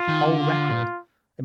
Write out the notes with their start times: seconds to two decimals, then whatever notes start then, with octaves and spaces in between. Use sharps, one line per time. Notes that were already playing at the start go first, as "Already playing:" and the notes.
Already playing: F4
0.08 D#3
0.24 D3
0.39 F4
0.71 A#2